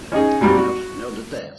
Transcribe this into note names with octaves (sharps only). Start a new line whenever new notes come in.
C#4 D#4 G#4
A#2 F#3 G3 C4
F#4